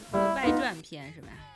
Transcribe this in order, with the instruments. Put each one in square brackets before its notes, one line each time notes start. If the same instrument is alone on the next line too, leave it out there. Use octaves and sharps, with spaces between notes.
[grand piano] G3 [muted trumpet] E4
[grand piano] B3 D#4 [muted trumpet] F4